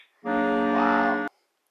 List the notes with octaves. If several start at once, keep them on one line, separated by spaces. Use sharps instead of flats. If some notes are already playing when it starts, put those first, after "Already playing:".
F#3 A#3 D4 D#4 G#4